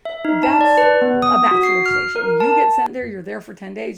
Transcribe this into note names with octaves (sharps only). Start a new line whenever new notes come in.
E5
D#4
A5
D5
B4
B3
D#6
F#4
C7
F6
A#4
A5